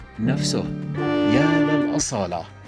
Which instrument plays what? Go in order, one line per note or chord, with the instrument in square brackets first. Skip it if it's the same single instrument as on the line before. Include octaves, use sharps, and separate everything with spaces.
[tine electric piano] D3 F#3 A3
[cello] D4 [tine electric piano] F4 A4 F#5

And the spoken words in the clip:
نفسه. يا للأصالة